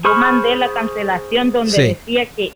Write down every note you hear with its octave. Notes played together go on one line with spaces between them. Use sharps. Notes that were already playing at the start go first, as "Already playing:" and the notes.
G#4 C5 B5 C#6 F6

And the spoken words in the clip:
yo mandé la cancelación donde decía que